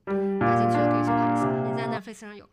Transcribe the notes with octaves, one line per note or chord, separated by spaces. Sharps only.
G3
A#2
D4
A#3
C3